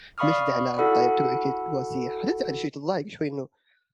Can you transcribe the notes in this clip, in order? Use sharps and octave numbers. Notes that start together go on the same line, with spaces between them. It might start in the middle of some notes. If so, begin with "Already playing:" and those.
D5 F5 B5 C#6 D#6 F6
E4 F#4 A4 F#5 B5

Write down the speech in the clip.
ليش زعلان؟ طيب تقعدي كذا تبوسيه حتزعلي شوي تتضايق شوي إنه